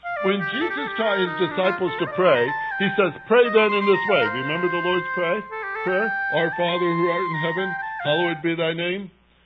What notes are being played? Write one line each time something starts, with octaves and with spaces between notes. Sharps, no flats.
F5
D5
G4
G4
A4
G4
A4
G4
A#4
D#4
D4
F4
A4
C5
D#5
D5
C6
A#5
A5
G5
D#5
C6
C6
C6
A#5
F5
A#4
C5
A4
G4
A4
G5
G5
A5
C6
A#5
G5
G5
A5
F5
G5